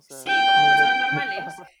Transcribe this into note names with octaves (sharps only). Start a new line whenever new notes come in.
G5